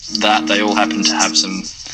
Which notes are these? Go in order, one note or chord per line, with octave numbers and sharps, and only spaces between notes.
A#3 D#4